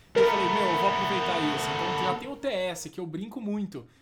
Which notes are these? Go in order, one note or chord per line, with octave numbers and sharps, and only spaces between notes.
A3 B3 A#4